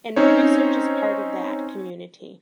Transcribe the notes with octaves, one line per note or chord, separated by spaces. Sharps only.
C4 C#4 D#4 C5 C#5